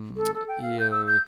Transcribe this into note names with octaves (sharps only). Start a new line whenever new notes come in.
A4
A4
G5
F5
G6
E6
G6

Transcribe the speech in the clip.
et